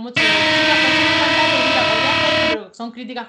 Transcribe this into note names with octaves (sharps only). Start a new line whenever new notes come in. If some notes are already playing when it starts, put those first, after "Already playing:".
D#4 E4